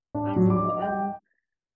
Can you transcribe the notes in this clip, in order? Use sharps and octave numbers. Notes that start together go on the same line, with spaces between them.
D4
F#3
D6
D#5
G5